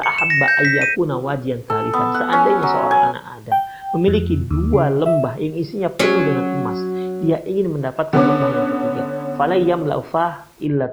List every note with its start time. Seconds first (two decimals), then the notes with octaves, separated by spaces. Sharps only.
0.03 C#7
0.18 E7
0.30 A#6
0.48 G6
0.65 B6
0.82 D#7
1.70 A4
1.93 B3
2.15 F#5
2.33 C#4
2.63 F#3
2.91 G#5
3.52 G5
4.08 F2
4.51 D#2
4.73 C#3
5.06 E5
5.99 F#3 C#4
8.13 D3 B3 C#4 D6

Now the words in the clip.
ahabba ayyakuna wadiyan talithan. Seandainya seorang anak Adam memiliki dua lembah yang isinya penuh dengan emas, dia ingin mendapatkan lembah yang ketiga. Falayyam laufah illa